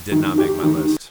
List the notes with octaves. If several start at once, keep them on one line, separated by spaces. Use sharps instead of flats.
D#3
G4
D#3